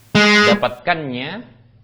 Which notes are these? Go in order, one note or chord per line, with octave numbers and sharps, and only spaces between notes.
G#3